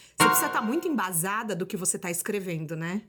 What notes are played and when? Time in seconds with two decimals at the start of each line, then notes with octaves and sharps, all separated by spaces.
0.20 F#4 A#4 C5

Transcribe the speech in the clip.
Você precisa estar tá muito embasada do que você está escrevendo, né?